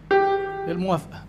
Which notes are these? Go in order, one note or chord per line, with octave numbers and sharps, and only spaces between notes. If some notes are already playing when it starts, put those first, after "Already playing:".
G4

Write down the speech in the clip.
الموافقة.